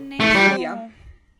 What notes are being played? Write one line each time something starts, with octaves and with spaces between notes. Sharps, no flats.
A3
G3